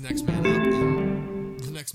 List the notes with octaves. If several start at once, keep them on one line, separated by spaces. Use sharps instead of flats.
D4
E3
A3 G4
C4
D3
G3